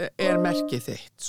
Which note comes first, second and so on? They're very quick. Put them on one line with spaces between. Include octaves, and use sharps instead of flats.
C5 D4 D#5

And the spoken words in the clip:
er merkið þitt